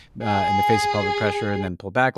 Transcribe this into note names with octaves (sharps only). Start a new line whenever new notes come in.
G#4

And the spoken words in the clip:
uh, in the face of public pressure and then pull back.